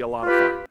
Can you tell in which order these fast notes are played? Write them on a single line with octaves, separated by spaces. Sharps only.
F4 B4 G4